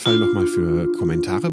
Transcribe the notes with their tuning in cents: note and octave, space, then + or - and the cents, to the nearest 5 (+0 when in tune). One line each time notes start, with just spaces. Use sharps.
D4 +0 F4 +0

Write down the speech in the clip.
Fall nochmal für Kommentare